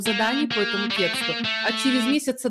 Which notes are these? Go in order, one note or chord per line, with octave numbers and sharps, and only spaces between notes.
A#3
A#3
G3
A3
C4
A#3
A3